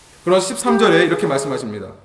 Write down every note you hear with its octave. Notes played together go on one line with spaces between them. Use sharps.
G4
G#4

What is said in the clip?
그런 13절에 이렇게 말씀하십니다.